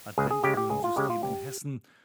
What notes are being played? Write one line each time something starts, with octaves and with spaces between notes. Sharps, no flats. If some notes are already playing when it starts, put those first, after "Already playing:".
C#2 G#4
G#4
C#3 G#3 G4
G4
C#2 G#4
F4
C#3 G#3 G4
F4
C#2 G4